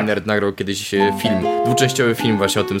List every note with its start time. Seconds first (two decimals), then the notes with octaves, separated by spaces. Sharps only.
0.96 G2 G3 B3 A5
1.24 A3 C#5 E5
1.41 F4 G#4 F5
1.84 C3
2.18 E2 D4 G#5
2.57 F#4